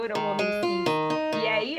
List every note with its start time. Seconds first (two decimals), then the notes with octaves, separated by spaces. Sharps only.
0.15 D#3
0.39 G#3
0.63 F4
0.86 D#3
1.10 D#4
1.33 D#3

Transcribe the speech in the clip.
a um homem cis. E aí